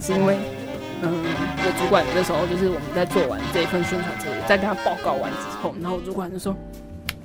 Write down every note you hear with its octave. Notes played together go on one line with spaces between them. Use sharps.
E3
D3
C3
E2
F2
G#2
B2
B2
A2
F2
A2
G#2
A2
F2
G#2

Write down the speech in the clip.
是因为，嗯，我主管那时候就是我们在做完这一份宣传策略，在跟他报告完之后，然后我主管就说